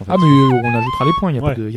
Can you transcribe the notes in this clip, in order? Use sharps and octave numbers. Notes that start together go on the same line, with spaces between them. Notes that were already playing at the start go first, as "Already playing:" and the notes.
C6
F#5
G#5
A5
C6
C#6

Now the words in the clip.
En fait. Ah, mais euh, on ajoutera les points, il y a Ouais, pas de, il y